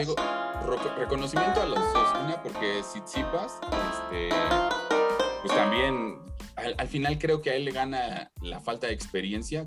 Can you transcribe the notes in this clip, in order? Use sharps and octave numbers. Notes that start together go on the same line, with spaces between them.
E3 G#3 C#4 F4
E3 G#3 C#4
E3 G#3 C#4 F#4
G#4
A4
E3 G#3 C#4 G4
F4
F3 A3 C4 D#4
F3 A3 C4 D#4
F4
F3 A3 C4 D#4 E4
F3 A3 C4 D#4 E4
F4
B4
G3 C4 D#4 A#4
C5
G3 C4 D#4 C#5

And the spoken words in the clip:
digo, reconocimiento a los dos. Una, porque Tsitsipas, este, pues también, al, final creo que a él le gana la falta de experiencia